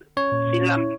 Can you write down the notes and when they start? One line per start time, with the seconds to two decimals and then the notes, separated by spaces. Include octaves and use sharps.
0.17 C#4 C#5
0.32 A#2
0.47 A#2
0.62 C#4
0.76 E4